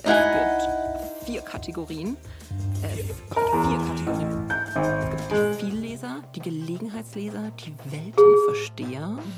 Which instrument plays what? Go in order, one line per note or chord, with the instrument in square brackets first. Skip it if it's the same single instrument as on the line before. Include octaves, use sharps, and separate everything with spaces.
[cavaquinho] D#4 E4 F#5 G#5
[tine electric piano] G2
[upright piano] A#4
E2
A1
G6
G#1
G#3
[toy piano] G#4